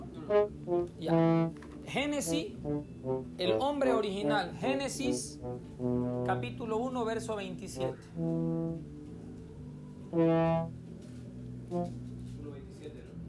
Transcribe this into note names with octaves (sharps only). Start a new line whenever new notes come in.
G#3
F3
E3
E3
D3
C3
A2
C3
D3
C3
B2
B2
B2
C3
E3
E3
F3